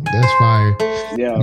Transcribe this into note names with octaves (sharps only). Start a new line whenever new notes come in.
G#5
C5
A3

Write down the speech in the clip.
That's fire. Yeah.